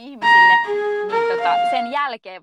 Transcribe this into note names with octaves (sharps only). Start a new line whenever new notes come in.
A#5
G#4
A#4
F5